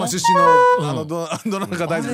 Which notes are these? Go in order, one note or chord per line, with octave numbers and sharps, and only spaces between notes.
A#5
C#5
B4